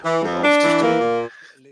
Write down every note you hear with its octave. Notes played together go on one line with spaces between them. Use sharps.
E3
F2
D4
E3
A#3
A#2